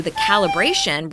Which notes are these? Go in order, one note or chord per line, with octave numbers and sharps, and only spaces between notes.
A5
G5